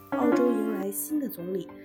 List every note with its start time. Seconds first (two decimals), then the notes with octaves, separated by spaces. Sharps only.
0.12 C#4
0.22 D4
0.32 C#4 F4